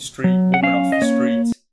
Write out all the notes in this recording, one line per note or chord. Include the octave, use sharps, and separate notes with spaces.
F#3
F#5
C#4 F5
D#5
A#3 C#5